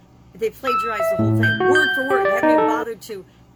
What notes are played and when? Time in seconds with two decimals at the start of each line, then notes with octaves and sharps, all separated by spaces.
0.67 E6
1.00 E5
1.19 A2
1.43 G6
1.60 F#4
1.75 G6
2.10 G4
2.25 D5
2.43 D#4
2.58 A4